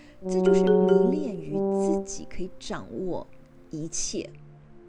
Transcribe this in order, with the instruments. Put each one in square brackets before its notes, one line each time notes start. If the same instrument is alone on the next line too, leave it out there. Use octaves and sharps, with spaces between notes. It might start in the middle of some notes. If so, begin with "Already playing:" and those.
[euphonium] F#3
[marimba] G4
G#4
G4
[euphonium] G3